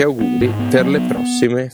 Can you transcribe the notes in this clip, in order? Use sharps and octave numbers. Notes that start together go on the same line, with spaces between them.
B3
G#2
B3
F#3
B3
B3